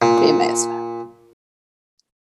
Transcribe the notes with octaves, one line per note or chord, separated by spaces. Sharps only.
A#2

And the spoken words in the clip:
Bli med SV.